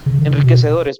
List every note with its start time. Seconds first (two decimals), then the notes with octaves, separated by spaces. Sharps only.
0.06 C#3
0.18 D3
0.31 C#3
0.43 B2